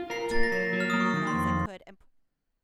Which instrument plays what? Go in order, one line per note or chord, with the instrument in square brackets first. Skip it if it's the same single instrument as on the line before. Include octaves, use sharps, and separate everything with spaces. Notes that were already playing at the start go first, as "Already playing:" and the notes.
Already playing: [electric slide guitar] F4
[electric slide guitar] A#4 [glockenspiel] C7
[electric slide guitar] A#3 [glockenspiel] A6
[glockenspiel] A#6
[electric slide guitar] F#3 [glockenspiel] C7
[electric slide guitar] F#3
[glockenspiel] F6
[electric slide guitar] A#3 [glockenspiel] D#6
[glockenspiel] C#6
[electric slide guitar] D#3
[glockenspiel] C6
[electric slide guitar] F2